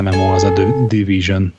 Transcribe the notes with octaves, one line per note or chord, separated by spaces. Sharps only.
A4 G#5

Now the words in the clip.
MMO, az a The Division,